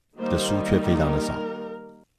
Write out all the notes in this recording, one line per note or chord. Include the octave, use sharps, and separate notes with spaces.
D#3 G3 A#3 D#4 C5
A#4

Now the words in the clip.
的书却非常的少。